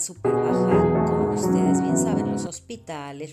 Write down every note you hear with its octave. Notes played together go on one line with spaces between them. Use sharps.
B2 G#4
F#3 B3
E2 G#4
B2 A3 A4
G#2
F#3 C#4
C#3 F#4
E3 B3
G#2